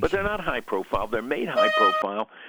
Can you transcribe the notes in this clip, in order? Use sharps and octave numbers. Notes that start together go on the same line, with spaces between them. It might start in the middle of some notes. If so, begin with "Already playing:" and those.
D#5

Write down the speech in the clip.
But they're not high profile. They're made high profile